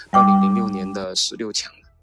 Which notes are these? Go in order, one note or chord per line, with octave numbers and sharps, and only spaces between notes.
G3 G5 D6